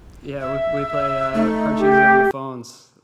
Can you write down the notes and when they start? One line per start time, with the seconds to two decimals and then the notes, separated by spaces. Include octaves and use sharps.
0.40 E5
1.34 A3 D#4
1.78 G4